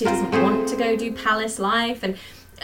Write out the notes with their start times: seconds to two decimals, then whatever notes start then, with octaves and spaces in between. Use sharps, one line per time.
0.05 C4 F4 A#4
0.32 A3 C4 G#4 C5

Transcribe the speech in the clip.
He doesn't want to go do palace life. And